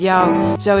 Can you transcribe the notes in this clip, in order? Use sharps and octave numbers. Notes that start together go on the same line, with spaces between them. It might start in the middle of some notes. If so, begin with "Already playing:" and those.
A3
A2 E3 G3 B3
G3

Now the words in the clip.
jou zou